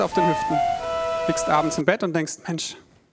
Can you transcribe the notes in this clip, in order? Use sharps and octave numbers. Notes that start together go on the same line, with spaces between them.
D#5 A5
F5 F#5
B4 E5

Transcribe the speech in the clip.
auf den Hüften, liegst abends im Bett und denkst, Mensch,